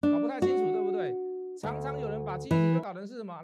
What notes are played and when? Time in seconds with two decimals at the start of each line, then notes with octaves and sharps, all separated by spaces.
0.03 D4
0.42 F#4
1.63 D2
2.51 E3